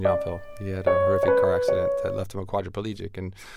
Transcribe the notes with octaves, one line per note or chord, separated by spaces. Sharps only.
D5
C#5
C#5
B4
C#5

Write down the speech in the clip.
Yountville, he had a horrific car accident that left him a quadriplegic, and